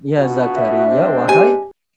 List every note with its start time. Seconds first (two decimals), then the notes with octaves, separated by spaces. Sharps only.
0.19 A#1 B2 F#4
0.56 E5
0.86 G#3 C4 D4
1.29 G4 G#5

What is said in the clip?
Ya Zakaria, wahai